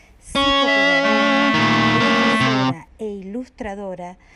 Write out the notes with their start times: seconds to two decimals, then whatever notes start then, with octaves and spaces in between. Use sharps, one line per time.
0.36 C#4 C#6
0.67 E5
1.03 A3
1.54 A#2 D#3
2.00 A#3 C#4
2.41 C3